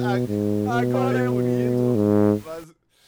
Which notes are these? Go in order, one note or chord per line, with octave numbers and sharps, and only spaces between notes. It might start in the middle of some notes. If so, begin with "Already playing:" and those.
Already playing: B2
G#2
B2
G#2